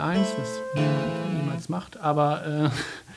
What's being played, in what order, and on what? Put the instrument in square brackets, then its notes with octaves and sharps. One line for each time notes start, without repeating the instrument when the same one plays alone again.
[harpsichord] A3 E4 [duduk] C5
[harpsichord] A2 C#3 [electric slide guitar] E3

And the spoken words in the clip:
1, was niemand jemals macht, aber äh,